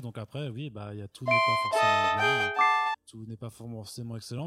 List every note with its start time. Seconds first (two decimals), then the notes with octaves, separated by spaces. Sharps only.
1.28 E5 C6 D7
1.73 A4 D#5 E5
2.19 G#4 G5
2.56 F#5 A5 D6 C7